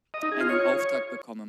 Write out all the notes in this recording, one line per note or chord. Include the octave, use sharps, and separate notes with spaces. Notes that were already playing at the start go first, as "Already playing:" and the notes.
D#5
D#4
G#4
F4
C#5